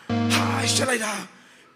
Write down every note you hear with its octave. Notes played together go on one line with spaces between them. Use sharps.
G#2 A#3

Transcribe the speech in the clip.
ဟာရှက်လိုက်တာ